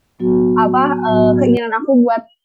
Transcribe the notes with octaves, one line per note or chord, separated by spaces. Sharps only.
A2 F#3 B3 F#4
A2 F#3 B3 F#4